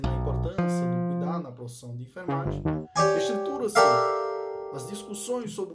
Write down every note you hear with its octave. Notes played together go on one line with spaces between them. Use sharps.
B1
F3
C#3
G1
D#2
G4 C#5 D5 G#5
G4 A4 A#4 D5 E5 F5